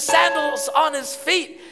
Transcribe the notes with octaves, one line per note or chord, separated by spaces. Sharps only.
C#5 A5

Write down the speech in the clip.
sandals on his feet.